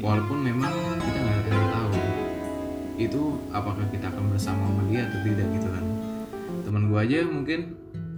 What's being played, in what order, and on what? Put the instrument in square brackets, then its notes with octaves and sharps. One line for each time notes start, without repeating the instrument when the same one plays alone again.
[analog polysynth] F4
F3 E4 D#6 E6 D7 D#7
C2 G#3 F#5 E6 G#6
C4 F4 B4 F5
[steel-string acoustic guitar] E3 G#3 C#4 D#4 E4 F#4
[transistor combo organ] G3
G5
G3
A3
A3
G4
F3